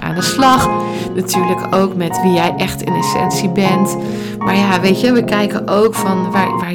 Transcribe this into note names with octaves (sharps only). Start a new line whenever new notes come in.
G#6
A#2 F3 G#3 D#6 F#6
C6 D#6
A#2 F3 G#3 G#5 C6
A#2 F#3
A#2 F#3 G#5 C6
A#2 F#3
A#2 F#3 F#5 A#5
F#5
C#3 G#3
C#3 G#3 A#5
C6
F#5 A#5
C#3 F3 G#3
C#3 F3 G#3 G#5 C6
A#2 G#3
A#2 G#3 A#5 C#6
C3 F3 G#3
C3 F3 G#3
A#2 G#3
A#2 G#3 A#5 C#6
A#2 F#3 A#5 C#6
C6